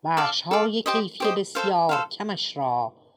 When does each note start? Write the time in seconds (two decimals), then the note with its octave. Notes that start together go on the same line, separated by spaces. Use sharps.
0.17 A4 D5 F5
0.51 A4 D5 F5
0.86 G4 C5 D#5
1.20 G4 C5 D#5
1.55 A4 C5 F5
1.89 A4 C5 F5